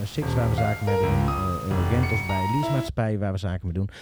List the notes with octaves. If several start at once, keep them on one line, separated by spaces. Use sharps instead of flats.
D#1
F5
A#4
C#2
D#6
F1
C#7
A#5
E4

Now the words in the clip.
Six waar we zaken mee hebben doen. rentals bij leasemaatschappijen waar we zaken mee doen.